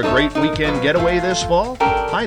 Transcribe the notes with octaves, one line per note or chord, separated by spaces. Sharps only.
D#4 A4 C5 C#5 E5
D#4 A#4
B2 F3 F#3 B4
F3 A3 F4
G3 C#4 A4 A#4 D5 G5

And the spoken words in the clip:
a great weekend getaway this fall? Hi